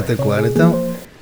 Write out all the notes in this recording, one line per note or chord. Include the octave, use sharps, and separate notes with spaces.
C3 C#5
G#4
F3 A#3 G#4
C5